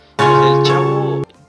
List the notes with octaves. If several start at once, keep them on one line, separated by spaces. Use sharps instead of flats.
C#3 C#4 F4 C#5 C6
A4 C#5